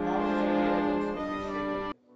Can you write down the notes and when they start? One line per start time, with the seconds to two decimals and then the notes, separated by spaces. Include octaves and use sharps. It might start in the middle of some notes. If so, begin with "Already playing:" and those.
Already playing: F3 G#3 D4
0.19 C5
0.53 C5
1.18 G3 D4 D#5
1.51 D5